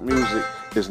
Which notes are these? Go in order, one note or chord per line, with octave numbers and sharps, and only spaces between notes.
A3
C5
C4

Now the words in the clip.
music is